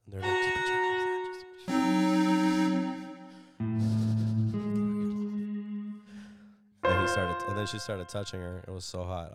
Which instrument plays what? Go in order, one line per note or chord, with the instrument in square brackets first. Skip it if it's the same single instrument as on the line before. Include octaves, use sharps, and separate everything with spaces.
[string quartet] F#4 A#5
[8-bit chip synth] F#3 C4 D#4
[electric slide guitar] A2
G#3
[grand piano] F4 C5